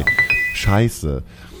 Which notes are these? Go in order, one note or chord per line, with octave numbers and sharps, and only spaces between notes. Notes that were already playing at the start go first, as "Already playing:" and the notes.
B6
B6
D#7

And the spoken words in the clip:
Genau. Scheiße.